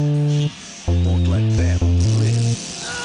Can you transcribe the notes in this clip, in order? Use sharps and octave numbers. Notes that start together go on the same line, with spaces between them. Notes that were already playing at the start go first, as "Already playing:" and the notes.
Already playing: D3
F2
A2
F2
F2
A2
A#2